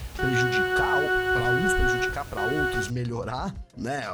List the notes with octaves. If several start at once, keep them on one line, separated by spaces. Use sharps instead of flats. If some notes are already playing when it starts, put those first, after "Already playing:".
F#4
F#4